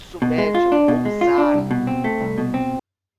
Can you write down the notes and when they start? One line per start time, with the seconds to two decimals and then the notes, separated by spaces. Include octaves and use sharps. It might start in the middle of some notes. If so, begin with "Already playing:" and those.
0.22 B2
0.38 G#3
0.55 F4
0.72 D4
0.88 B2
1.05 G#3
1.21 F4
1.38 D4
1.54 C2
1.71 B2
1.87 C4
2.04 A3
2.21 C2
2.38 B2
2.54 C4